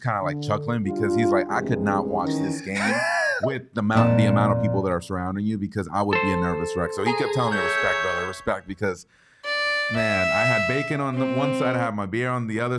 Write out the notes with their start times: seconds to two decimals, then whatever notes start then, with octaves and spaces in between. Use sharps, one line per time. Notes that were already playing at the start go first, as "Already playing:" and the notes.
0.22 D3
0.86 G3 D4 F4
1.50 A1 G2 C3 E3 G#3
2.22 D#3 E3 C#4
3.94 F2 A#2 G#4 A5
6.13 A4 C5
7.06 G#4 G#5 A#5
7.52 C#5 E5 G6
9.45 D5
9.96 E5
11.15 C4